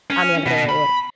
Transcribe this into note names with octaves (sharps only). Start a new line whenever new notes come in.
C#4
B2
B5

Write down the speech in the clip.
a mi alrededor.